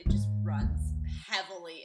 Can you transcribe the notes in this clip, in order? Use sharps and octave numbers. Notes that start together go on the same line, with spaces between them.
G#2 G#3
A#1 D#2